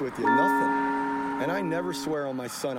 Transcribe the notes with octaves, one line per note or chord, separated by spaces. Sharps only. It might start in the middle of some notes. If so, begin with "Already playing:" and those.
C#4 G#4 A#5 F6 A6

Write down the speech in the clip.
with you. Nothing." And I never swear on my son.